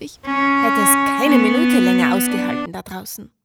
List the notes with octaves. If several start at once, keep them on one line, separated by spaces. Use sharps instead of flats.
C#4
B3
D4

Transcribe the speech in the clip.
Ich hätte es keine Minute länger ausgehalten da draußen.